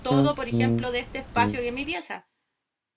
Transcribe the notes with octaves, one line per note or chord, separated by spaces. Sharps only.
C#3
A#2
G#2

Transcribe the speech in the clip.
todo, por ejemplo, de este espacio que es mi pieza